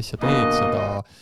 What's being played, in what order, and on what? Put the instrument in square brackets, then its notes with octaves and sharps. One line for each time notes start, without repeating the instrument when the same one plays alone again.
[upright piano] E2 B2 D3 [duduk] A#3 [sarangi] D#5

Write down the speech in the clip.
asja teed, seda,